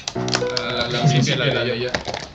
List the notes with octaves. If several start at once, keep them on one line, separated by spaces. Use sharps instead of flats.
B1
B4
F5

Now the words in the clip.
La, la limpia, la de allá.